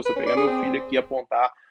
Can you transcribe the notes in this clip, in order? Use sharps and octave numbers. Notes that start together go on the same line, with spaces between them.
B4
C#4
D5
G#4
C4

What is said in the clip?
Se eu pegar meu filho aqui e apontar